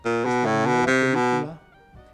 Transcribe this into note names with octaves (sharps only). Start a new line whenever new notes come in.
A#2
B2
A2
B2
C3
B2